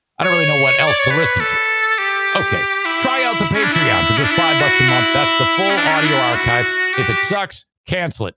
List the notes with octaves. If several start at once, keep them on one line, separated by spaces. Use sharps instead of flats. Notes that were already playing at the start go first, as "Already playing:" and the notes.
C#5
D5
C#5
B4
A4
G4
E4
C#4
D4
E4
C#4
D4
E4
F#4
E4
C#4
D4
C#4
D4
E4
F#4
G4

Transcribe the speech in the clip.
I don't really know what else to listen to. Okay, try out the Patreon for just five bucks a month. That's the full audio archive. If it sucks, cancel it.